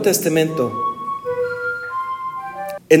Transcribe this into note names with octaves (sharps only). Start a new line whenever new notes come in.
C#6
B4
F6
F6
C6
G5
D5